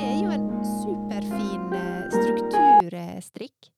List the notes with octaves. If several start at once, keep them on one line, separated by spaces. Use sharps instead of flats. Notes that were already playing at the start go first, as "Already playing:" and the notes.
Already playing: A#2 G#3 C#4 D#4 F4 D#5
A#2 G#3 D#4
G3 C4 D#4 F4 F5
G4 G5
G3 A#3 D#4 A#4 A#5
G#4 G#5